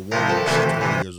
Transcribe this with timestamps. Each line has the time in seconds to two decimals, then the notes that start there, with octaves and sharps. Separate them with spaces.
0.12 C2 C3 F3 A#4
0.30 A4
0.46 D2 C3 E3
0.81 C3 E3